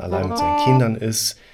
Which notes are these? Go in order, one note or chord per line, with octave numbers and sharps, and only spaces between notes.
G3
D3
A#3
D4